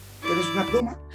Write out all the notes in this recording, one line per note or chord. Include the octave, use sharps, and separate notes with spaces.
E4 D5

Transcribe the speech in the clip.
¿Tienes una pluma?